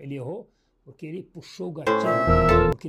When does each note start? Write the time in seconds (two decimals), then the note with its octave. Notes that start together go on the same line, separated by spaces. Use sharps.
1.87 A2 C#4 C5
2.04 A#2 E5
2.27 D#1 E2 F3 A#4 E6
2.49 F4 A4